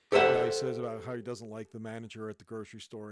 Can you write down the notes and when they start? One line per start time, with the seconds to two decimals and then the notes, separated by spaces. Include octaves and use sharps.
0.12 G4 A4 C5 E5 F#5